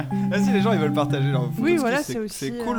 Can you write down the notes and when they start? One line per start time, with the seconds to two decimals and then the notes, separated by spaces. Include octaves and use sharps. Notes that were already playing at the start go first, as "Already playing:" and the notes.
Already playing: C3
0.11 G3 G#5
0.35 G3
0.48 G5
0.60 C3
0.84 D4
1.10 C#3
1.33 E3
1.58 A3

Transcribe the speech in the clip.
Ah, si les gens ils veulent partager leur photo Oui, de ski, voilà, c'est cool.